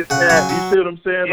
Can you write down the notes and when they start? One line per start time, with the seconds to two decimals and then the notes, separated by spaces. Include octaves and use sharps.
0.10 C#3 F#5
0.30 F#3 F#5
0.37 G#5
0.49 F#3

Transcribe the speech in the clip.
is that You see what I'm saying?